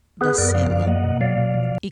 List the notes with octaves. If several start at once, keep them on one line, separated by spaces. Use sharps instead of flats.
B3 G#4 B4
F#2 A#4 D5
F3 D5 F5
F#2 D5 F5
A#3 D#5 F#5
B2
F#3 D5 F5
B2
F3